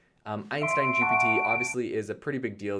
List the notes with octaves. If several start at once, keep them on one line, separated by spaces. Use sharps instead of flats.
E5 C6 D7
F#5 A5 C#6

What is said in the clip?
um, Einstein GPT obviously is a pretty big deal.